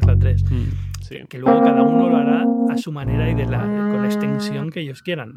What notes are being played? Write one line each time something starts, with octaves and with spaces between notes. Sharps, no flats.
F#1
A#3 C4
A#1
G#3